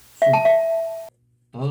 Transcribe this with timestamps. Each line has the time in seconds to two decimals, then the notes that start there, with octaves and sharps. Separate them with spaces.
0.22 E5
0.33 A5
0.45 E5